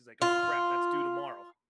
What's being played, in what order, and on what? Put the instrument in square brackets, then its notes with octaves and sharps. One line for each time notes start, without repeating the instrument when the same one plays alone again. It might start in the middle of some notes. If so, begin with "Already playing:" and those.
[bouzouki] F4